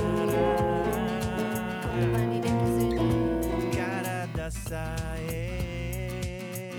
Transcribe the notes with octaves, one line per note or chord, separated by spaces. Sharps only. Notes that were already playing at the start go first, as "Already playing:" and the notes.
Already playing: E3 G#3 C4 F4 G#4
E3 G#3 C4 F4 G#4
D#3 F#3 A3
D#3 F#3 A3
A#2 F3 A#3
A#2 F3 A#3
A#2 F#3 B3 E4
A#2 F#3 B3 E4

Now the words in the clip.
ら。言葉にできずに体さえ。